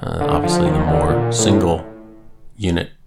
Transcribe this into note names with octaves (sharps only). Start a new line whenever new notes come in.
D3
F3
D#3
D3
A#2
A2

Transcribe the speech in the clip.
Uh, obviously, the more single unit